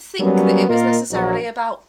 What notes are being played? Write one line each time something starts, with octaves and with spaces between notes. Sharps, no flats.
F#3 G3 A#3 B3 C#4
A#2 A#3 F4 A#4 D#5
A#1 F#3